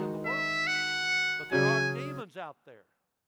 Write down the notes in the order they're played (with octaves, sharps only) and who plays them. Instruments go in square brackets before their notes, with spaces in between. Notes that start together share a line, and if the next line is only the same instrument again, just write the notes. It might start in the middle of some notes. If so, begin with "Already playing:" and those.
Already playing: [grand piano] D#3 G#3 D#4 F#4
[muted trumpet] E5
F#5
[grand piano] C#3 F#3 C#4 G#4 [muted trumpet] G#5